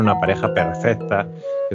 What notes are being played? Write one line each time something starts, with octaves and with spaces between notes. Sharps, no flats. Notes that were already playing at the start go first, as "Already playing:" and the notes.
E3 E4 F#5
F#4
B4 C5
D#5 F#5 B5
A#4
C#5